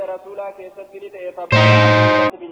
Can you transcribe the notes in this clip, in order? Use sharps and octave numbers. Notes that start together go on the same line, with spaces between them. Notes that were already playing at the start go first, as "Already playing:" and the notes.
A2 D#4 C5